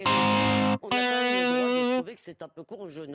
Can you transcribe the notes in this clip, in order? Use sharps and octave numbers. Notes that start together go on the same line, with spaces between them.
G#2 C4
B3